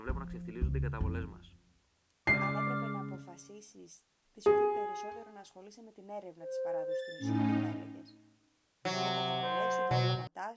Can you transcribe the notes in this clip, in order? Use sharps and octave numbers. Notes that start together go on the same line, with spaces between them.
F3
C#2
F2
C#3 G#3 D5 D6 F6 C7
G#4
C5
A6
A2 C#4 D#4
C3 F#3
C5
B2 F#3